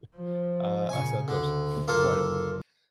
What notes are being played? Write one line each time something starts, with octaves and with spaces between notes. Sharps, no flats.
F3
A#2 C#3 G#5 C#6
D2 D3
F#1 A#3 F4 A4